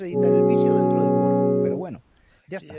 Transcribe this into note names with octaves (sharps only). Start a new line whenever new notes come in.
B2 F#3 C#4 G#4